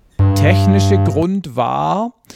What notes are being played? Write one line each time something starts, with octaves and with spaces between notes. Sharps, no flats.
G2